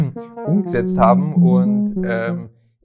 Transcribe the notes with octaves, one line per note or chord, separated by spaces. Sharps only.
A#3
A#3
G#3
F#3
F3
F#3
F3
F#3
G#3
F#3
F3